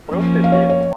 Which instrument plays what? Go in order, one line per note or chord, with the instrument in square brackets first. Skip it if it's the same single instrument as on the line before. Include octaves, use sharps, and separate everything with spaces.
[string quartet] F3 A#3 C#4
[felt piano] F5
C#5
C#5